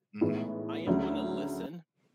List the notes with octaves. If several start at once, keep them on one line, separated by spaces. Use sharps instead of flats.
A2 E3 G#3 B3 D#4
D2 C#3 F#3